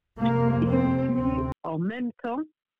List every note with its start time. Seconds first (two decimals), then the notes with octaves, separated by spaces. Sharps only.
0.18 F2 C3 A#3
0.67 C4
1.15 D2 C3 C4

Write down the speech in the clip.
Et aussi, en même temps,